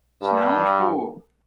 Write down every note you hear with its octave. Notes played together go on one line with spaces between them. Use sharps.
G2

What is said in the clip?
Senão, tipo,